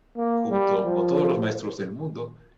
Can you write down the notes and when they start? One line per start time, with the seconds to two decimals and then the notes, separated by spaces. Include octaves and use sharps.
0.17 A#3
0.51 G3
0.85 F3